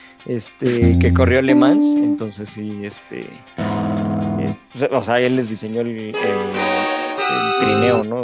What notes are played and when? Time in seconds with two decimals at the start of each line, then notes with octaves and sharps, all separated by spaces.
0.82 F2
1.49 D4
3.58 E2 G#2
6.14 G3 B3 G#4
6.54 A#3 B3 D#4 F#4 C#5 G5
7.18 G4 F#5 D#6 E6
7.57 G#1 C4 E6